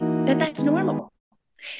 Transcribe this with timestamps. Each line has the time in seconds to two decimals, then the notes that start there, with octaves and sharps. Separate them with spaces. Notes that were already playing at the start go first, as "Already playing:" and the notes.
Already playing: E3 A#3 D#4 F#4
0.58 D#3 G#3 B3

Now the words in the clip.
that that's normal